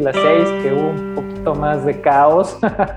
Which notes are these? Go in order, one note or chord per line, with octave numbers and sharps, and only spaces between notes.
G3 D5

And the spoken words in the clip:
la 6, que hubo un poquito más de caos,